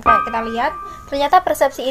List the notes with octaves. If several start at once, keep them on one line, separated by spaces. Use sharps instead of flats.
D6 D#6 G6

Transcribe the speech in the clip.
kayak kita lihat ternyata persepsi